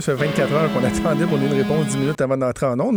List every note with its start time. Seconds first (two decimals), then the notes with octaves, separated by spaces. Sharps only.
0.19 F3 G#3 A4 C#5
0.39 E4
1.28 G#4 D#5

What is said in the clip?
Ça fait 24 heures qu'on attendait pour une réponse 10 minutes avant d'entrer en onde.